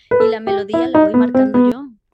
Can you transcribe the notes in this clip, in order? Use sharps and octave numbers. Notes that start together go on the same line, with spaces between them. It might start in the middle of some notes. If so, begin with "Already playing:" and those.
B4
A4
G4
E4
D#4
B3
C4
B3